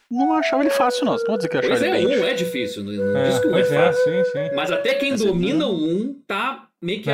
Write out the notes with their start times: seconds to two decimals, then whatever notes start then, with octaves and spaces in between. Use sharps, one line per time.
0.16 F#5
0.40 E5
0.62 C#5
0.85 B4
1.10 A#4
1.33 B4
2.97 B4
4.37 C#5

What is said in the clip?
Não achava ele fácil, não. Não vou dizer que eu achava pois ele é, bem. um é difícil. Não, não é, diz que um é, é fácil. É, sim, sim. Mas até quem Mas domina o um tá meio que é.